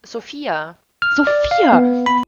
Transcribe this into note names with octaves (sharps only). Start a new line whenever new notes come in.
F6
D5
F5
B3
B5